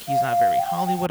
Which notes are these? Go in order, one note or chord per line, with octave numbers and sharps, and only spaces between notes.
F5
F5
G5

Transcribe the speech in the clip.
He's not very Hollywood.